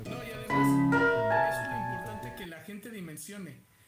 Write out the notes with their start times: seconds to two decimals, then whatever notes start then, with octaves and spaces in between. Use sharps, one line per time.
0.05 B3 D#5
0.50 C#3 F3 G#3 B5
0.92 F#4 A#4 D5 E5
1.30 G#5 A5